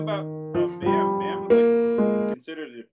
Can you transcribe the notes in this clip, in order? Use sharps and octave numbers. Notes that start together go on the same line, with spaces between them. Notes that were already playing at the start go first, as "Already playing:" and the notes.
Already playing: D#3
F3
F3
G3
A#3
G#3